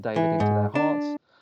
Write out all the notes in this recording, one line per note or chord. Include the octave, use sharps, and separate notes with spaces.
E3
G#2
D4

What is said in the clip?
David into their hearts,